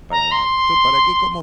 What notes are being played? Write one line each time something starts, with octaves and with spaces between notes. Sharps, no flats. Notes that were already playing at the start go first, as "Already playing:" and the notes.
A#5
C6